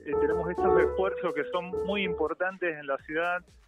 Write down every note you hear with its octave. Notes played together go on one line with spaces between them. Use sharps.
A4
A4
F#4
A4
B4
A4
A4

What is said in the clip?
tenemos estos esfuerzos que son muy importantes en la ciudad,